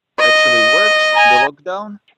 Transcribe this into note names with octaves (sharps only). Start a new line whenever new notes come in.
D#5
G#5 A#5